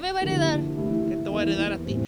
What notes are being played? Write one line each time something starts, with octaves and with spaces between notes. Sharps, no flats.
D3 F3 A#3 E4 G4
E3 A3 E4 G4
E2 E3 A#3 E4
A2 G3 C4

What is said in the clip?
me va a heredar? ¿Qué te voy a heredar a ti?